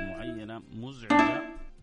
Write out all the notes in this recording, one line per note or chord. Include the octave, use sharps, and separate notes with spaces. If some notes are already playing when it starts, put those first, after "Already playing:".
Already playing: E4
D4
E4